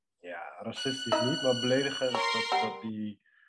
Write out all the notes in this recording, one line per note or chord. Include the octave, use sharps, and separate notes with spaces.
F#6
D#4 E4 D#5
A#4 C#5 C6
G3 F#5